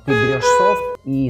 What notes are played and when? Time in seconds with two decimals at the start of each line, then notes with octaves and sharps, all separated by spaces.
0.09 G#4
0.43 B4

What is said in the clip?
ты берешь софт, и